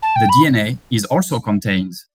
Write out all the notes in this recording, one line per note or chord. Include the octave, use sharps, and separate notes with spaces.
A5
G5
B5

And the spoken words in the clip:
the DNA is also contained